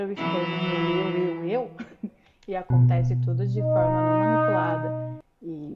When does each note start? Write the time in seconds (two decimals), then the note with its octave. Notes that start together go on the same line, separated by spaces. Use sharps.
0.16 E3 F#3 E4
2.70 B2
3.57 D#4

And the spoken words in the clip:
eu estou no meu eu, eu, eu, e acontece tudo de forma não manipulada e